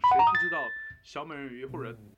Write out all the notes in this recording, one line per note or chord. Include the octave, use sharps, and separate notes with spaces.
B5
F#5
A#5
D#6
A6